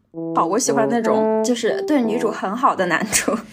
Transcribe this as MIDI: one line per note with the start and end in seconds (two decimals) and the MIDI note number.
0.15 0.50 52
0.67 0.91 49
1.04 1.44 57
1.66 1.91 67
2.01 2.31 40